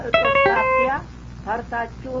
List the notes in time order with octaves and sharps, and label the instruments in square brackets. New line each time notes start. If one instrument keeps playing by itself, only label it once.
[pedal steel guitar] E5
C#5
C#5
G4
C5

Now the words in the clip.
እጦት ሳቢያ ፈርታችሁ